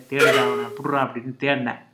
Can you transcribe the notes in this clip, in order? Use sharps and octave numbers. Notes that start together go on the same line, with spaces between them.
A#4
E5
G#4